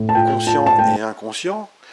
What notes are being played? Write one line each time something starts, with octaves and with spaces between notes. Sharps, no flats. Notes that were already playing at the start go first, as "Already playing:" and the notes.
Already playing: A2
A5
F4 G5
F4 A5
A5
A3 G5